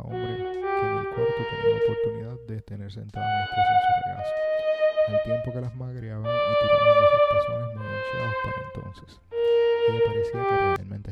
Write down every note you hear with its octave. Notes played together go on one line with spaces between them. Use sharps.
F#4
G4
A#4
F#5
D#5
D5
C5
A#4
G4